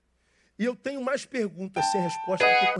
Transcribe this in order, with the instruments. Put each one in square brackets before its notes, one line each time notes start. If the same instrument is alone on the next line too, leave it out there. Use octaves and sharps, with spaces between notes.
[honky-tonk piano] G5 A5
[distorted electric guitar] G#4 [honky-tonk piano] B4 D#5 [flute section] F#5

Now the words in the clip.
E eu tenho mais perguntas sem resposta do que com